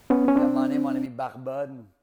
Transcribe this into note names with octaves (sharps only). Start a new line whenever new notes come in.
B3 C#4
C#4
C4 D4